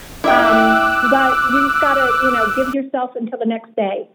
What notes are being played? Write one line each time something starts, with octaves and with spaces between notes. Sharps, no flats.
E4 E5 G5 D6 E6 F#6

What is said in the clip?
Um, but you just got to, you know, give yourself until the next day.